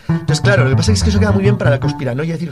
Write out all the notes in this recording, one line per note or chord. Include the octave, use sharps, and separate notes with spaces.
E3
D3
B2
B2
A2
F#2
E2
F#2
G#2
B2
B2
D3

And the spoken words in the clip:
Entonces, claro, lo que pasa es que eso queda muy bien para la conspiranoia, decir,